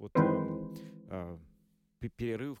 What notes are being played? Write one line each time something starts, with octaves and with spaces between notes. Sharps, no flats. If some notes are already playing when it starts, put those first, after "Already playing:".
D#3 E3 G#3 C4 B4 C5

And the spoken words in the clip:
вот э, э, перерыв,